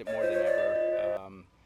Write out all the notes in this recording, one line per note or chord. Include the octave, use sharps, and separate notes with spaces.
C#5 D#5
F4 C5
C#5
D5 D#5
D#5
F4
C5